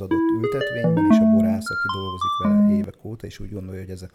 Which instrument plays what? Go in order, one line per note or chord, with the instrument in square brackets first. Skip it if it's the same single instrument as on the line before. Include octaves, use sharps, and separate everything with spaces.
[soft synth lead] E4
G#4
D5
E3
D#4
A3
F6
C6
D6
G#3